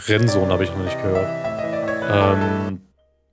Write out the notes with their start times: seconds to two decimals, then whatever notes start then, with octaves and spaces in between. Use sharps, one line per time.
0.17 C#5
0.28 C3 D5
0.47 E3
0.67 C3
0.87 C3 D#5
1.05 E3
1.15 E5
1.24 E3
1.44 A2 E5
1.59 E3 D#5
1.73 D5
1.82 A2
1.88 C#5
2.02 E3 B4
2.21 A2 A4
2.41 A2 A4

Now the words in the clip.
Rennsohn habe ich noch nicht gehört. Ähm,